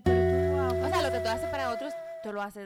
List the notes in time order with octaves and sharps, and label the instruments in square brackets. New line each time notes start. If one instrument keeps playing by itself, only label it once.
[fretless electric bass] F2 [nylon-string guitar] F#4 [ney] E5